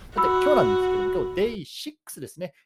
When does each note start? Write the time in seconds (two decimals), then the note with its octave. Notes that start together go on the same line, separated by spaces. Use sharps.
0.17 F#4 B5 E6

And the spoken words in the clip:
さて、今日なんですけども、今日 Day6 ですね。